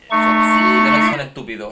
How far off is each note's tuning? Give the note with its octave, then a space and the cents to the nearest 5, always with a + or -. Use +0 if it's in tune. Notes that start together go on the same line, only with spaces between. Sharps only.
A3 +0 D#4 -30 C#6 +0